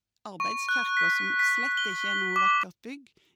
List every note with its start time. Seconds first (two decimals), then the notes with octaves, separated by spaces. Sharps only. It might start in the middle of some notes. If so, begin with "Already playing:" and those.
0.40 C#6
0.69 F#6
0.97 B6
1.39 B6
1.77 G7
2.36 D6